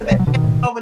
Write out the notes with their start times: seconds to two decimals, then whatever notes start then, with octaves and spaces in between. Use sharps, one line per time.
0.11 B2 G3
0.19 F#3
0.27 B2 D3
0.35 D#3
0.44 A2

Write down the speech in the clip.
that. Over